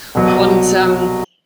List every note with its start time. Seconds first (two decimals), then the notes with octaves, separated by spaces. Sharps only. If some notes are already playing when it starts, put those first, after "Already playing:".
0.15 C2 B2 F#3